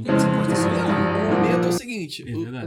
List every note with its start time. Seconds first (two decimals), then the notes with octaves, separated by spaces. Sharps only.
0.08 F2 C#3 E3 G#3 C4
0.48 G#1 G2 F3
0.88 G#1 G2 F3
1.28 C2 A#2 F3 A#3